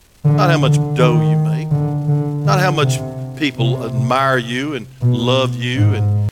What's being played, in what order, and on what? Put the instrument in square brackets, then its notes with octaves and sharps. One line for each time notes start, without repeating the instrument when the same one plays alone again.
[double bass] D3
D3
D#3
D3
D3
D3
C3
C3
B2
G#2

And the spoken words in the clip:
Not how much dough you make, not how much people admire you and love you and